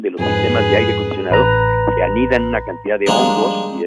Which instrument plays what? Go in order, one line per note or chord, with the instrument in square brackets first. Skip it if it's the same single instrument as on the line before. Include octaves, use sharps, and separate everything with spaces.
[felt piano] F2 G#2 [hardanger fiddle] G#4 B4
[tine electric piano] A1 B4 A#5
[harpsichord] F3 G3 G#3 A#3 D4 D#4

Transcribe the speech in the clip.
de los sistemas de aire acondicionado se anidan una cantidad de hongos y de